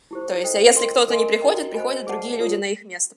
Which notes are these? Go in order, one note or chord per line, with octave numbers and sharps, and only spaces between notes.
E4 G4 C5
A4 C5 D#5 G5
A#4 D#5 G5 C6
A#4 D#5 G#5 C6
F#4 B4 D#5 G5 A#5
C5 D#5 G#5 B5
G#4 B4 D5 F#5 A5
F4 A4 C#5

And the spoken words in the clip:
То есть, а если кто-то не приходит, приходят другие люди на их место.